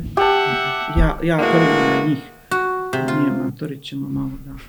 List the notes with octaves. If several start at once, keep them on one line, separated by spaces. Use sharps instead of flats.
G4 E5 F#5 A5
A2 E3 G#3 A#3 F#4
F#4
C3
F4